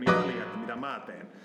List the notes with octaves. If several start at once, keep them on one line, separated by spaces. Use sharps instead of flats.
A#1 F#3 B4 D#5 D6